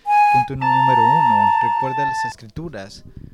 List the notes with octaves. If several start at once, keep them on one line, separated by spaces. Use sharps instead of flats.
G#5
A5 A#5